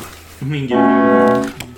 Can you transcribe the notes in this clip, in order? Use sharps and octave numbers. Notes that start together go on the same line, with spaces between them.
B2 A3 C#4